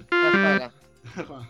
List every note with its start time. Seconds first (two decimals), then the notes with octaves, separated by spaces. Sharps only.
0.12 F4
0.33 G3